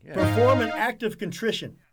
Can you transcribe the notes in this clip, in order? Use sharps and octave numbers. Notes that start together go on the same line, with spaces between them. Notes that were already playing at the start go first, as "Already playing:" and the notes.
G#2 D#4 D#5 F5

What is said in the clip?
Yeah. Perform an act of contrition.